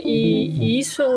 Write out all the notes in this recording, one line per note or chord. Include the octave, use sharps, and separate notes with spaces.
D4
D3
E3
C4
D#3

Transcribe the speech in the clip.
E, uhum. e isso